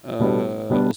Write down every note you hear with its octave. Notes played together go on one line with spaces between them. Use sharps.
B2 G3 B3 D4
B2 G3 B3 D4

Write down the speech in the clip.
Uh, og